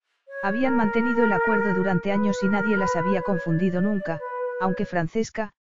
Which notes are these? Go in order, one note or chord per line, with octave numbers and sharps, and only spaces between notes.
C#5
A#4
B4
A#4
B4
C#5
B4
C#5
D5
B4
B4
C#5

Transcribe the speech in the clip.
Habían mantenido el acuerdo durante años y nadie las había confundido nunca, aunque Francesca,